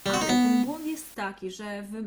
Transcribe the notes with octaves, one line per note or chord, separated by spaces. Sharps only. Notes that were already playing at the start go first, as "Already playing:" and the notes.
G3
F#4
D#4
B3